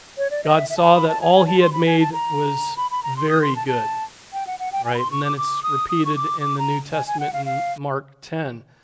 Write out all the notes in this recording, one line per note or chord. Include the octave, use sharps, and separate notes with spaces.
C#5
D5
D#5
E5
E5
A5
A#5
B5
A5
G#5
G#5
A5
C6
B5
G#5
A5
A#5
B5
B5
A#5
C6
D#6
C6
A5
A5
G5
F#5
F#5
G5
G#5
B5
C6
C#6
D6
D6
D#6
D#6
C#6
D6
D6
A#5
G#5
G#5
F#5
F5
F5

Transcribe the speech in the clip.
God saw that all he had made was very good. Right? And then it's repeated in the New Testament in Mark 10.